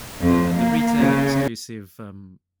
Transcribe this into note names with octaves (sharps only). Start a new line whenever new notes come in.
F2
A#3
C#3